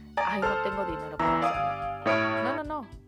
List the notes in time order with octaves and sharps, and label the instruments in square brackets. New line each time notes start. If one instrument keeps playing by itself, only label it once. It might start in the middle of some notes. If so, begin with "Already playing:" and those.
[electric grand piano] D5 G#5 A#5 D#6 A6
A4 C5 A5 F6
E2 E3 A#5 E6
D5 F5 G#5 D#6
A2 E4 C#5 D#6 F6 D7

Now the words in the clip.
ay, no tengo dinero para hacerlo. No, no, no.